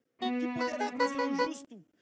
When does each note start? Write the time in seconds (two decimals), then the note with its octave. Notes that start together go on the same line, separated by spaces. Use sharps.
0.22 B3 F#4
0.60 B4
0.80 G#4
1.00 C#4 B4
1.19 B4
1.38 B4